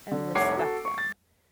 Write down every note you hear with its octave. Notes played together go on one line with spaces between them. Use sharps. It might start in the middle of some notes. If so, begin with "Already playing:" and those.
D3
F1 C2 C#5 F#5 D6 C7
F#4 A4
C#6
A6